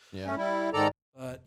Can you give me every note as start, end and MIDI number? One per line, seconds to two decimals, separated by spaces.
0.25 0.35 57
0.25 0.35 61
0.36 0.70 55
0.36 0.70 64
0.73 0.88 44
0.73 0.88 51
0.73 0.88 69
0.73 0.88 74
0.73 0.88 82